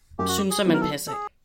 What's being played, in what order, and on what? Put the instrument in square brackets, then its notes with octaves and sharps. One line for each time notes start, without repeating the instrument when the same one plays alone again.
[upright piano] F#2 [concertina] G4
[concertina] F#4
G4
G#4
[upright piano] D#3 F#3 B3 E4
[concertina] A#4
A4
A4
G#4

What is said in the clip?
synes, at man passer ind.